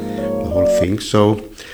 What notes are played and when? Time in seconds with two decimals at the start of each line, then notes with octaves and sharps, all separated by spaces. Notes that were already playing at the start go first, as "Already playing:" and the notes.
Already playing: G#2 F3 A#3
0.17 C#5
0.52 F#3 A#3 D5